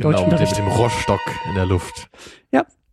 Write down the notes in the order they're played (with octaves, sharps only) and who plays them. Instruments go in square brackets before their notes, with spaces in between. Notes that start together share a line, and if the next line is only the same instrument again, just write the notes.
[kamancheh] B4 A#5 [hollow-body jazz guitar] D#5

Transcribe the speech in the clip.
Genau, mit dem, mit dem Rohrstock in der Luft.